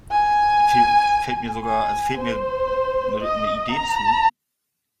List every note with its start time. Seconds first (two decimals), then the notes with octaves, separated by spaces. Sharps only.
0.11 G#5
1.65 G#5
2.18 C5
3.21 D#5
3.71 A#5